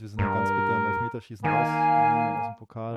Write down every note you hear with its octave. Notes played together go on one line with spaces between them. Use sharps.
G2 A#4
D#3 A#3 F5 G#5